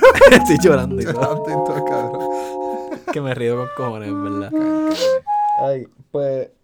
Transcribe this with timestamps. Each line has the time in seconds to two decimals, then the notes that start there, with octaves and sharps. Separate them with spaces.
0.05 D#2
0.26 B3
0.39 G#5
0.59 F#3
0.75 E2
0.91 G4
1.14 A4 D#5 E5 A#5
1.50 D4 F#4 C5 F5 G#5 A#5
3.53 D5
4.04 D4
4.50 D#4
5.00 C5
5.26 G#5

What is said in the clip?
Estoy llorando y todo. Tanto y todo, cabrón. que me río con cojones, en verdad. Cancanes. Ay, pues.